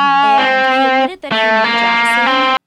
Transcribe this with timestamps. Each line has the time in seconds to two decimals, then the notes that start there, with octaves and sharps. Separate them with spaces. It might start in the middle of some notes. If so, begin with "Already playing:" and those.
Already playing: C#4
0.38 C4
1.32 A3
1.64 A#3
2.26 C4